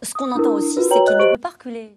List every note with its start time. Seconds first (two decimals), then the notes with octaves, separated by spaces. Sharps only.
0.15 D#6
0.35 D4 E4 A#4
0.77 F4 F#4 B4
0.90 F#4 B4 C#5 G5 A#5 F#7
1.06 C#5 D#5 F#6
1.19 G4 C5 D#5 C#6 D7 F#7